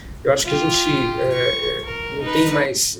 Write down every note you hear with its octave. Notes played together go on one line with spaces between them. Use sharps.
F4 G4
C#6
A#4
D#4 B4